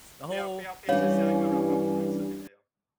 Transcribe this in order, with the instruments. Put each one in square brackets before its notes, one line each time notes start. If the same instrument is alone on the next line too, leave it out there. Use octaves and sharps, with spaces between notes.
[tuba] G2 [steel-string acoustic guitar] E3 G3 [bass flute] C#4 [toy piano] C#5 F5